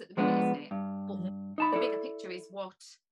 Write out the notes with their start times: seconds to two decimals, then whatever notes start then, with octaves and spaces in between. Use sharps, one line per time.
0.17 F3 G#3 B3 C#4 D4
0.71 G2
1.58 D#4 A5 B5
1.72 E4 A4 D5